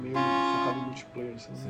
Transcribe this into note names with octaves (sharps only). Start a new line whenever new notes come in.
C#4 F4